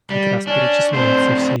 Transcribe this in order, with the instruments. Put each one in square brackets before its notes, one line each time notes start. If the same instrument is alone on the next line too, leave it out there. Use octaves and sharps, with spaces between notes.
[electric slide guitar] G3
[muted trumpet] C#4 [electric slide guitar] D4
[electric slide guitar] A3 C4 D4 [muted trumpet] C5